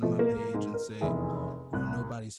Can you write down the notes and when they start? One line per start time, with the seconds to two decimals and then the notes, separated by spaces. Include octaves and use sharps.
0.02 B2 F3 A3
0.19 A#3
0.54 G#2
0.74 A#4
1.01 F1 E2 E4 G#4
1.73 C2 F#6